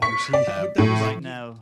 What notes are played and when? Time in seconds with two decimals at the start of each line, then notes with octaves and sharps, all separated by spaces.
0.02 C#6 B6
0.33 D5
0.78 A2